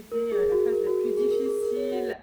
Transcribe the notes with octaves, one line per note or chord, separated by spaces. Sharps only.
A#4
G#4
F#4
A#4
F#4
G#4
G#4
A#4
G#4
A#4
C#5
F#4 F#5